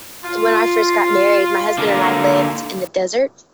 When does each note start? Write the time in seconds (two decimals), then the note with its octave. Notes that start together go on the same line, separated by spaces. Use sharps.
0.24 F4
1.78 D3 A#3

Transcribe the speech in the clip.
when I first got married, my husband and I lived in the desert.